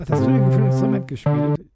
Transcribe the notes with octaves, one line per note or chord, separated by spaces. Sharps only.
D3
C3
D3